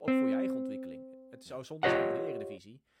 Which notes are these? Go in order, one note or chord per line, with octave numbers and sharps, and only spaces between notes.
C4
F4 G4 C#5 D#5 F#5